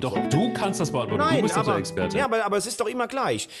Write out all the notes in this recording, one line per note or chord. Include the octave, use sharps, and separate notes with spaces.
B2 A3 F#4
E4
F#4
G2 E3 G3
A4
G4
A4
B4
E3 G3 A4